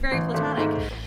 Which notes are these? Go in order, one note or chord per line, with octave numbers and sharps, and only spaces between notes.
A1
G#1 A3
G#2 A3